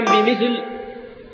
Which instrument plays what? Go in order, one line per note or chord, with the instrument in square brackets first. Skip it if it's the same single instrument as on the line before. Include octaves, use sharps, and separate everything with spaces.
[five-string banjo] G4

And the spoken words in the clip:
بمثل